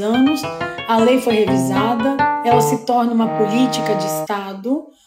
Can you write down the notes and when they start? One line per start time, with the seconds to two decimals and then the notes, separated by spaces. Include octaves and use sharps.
0.14 G5
0.26 D#5
0.43 E3
0.61 F4
0.78 C#5
0.99 E4
1.30 G#5
1.47 C3
1.76 C#4
1.99 B4
2.19 D4
2.51 D3
3.24 D#3